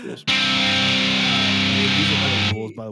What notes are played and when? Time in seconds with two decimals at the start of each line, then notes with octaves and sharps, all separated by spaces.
0.28 G2 C4